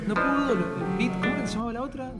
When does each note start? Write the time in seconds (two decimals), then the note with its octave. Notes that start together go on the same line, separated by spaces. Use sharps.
0.16 F3 D4 D#4 B4 C5
0.49 A3 C#4
0.81 F#3 G4
1.23 A2 G#3 D4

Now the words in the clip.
No pudo. eh, Bit, ¿Cómo era que se llamaba la otra?